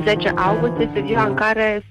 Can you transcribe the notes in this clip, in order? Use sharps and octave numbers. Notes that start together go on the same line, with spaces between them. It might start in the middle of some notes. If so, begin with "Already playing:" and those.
Already playing: D#3
F3
F3
E3
E3
D3
C#3
C3